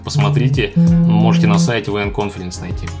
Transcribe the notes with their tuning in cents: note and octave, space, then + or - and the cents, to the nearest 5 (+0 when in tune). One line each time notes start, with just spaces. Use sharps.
D3 -20
E3 +45